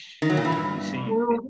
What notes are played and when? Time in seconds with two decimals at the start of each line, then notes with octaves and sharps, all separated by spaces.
0.22 D#3
0.30 F#3
0.37 A#2
0.45 E3
0.52 G2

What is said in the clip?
Sim.